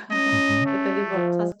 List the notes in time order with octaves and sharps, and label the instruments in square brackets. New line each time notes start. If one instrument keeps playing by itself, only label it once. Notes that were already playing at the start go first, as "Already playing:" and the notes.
[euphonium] C#4 [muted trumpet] D#5
[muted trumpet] A3
[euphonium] F3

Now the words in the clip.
Uh-huh. это либо task